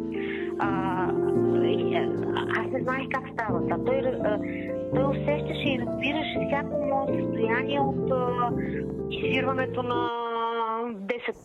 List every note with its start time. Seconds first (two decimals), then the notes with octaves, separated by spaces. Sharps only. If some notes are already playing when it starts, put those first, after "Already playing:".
Already playing: E2 E3 A3 E4
0.15 G4
0.38 F4
0.62 F1 E2 C3 E4
0.98 F4
1.07 G4
1.16 F4
1.26 G4
1.34 A#1 A#2 F3 C4 F4
1.44 G4
1.54 F4
1.63 G4
1.71 F4
1.81 G4
1.91 F4
2.00 G4
2.05 A#1 A2 F3 A#3 F4
2.18 G4
2.27 F4
2.37 G4
2.46 F4
2.77 E2 E3 A3 E4 A4
3.48 C2 A#2 F3 A#3 E4 A#4
3.85 A#4
4.20 G2 F3 C4 E5
4.69 C5
4.92 D2 D3 G3 D4 C5
5.28 A#4
5.63 C2 A#2 F3 A#3 E4
5.87 E5
6.11 F5
6.35 F2 E3 A3 E5
6.71 D5
7.07 A#1 A#2 A3 C4 E4 C5
7.43 A4
7.78 F1 E2 E3 G4
7.97 G4
8.02 A4
8.26 G4
8.50 D2 C3 G3 C4 E4 G4
8.74 A4
8.98 G4
9.22 A1 A2 F3 A3 A4
9.58 A#4
9.94 E4 G4